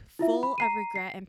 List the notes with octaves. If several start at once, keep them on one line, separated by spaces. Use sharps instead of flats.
E4 F4 E5
B5
A#5 C7 D#7
C7